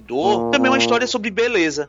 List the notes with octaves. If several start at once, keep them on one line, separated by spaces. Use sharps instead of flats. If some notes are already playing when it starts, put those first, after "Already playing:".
A#2
A#2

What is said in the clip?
dor, também é uma história sobre beleza.